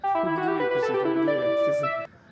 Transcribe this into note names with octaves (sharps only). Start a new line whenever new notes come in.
G4
E4
E4
F#4
G4
B4
B4
A4
G4
E4
E4
D5
E5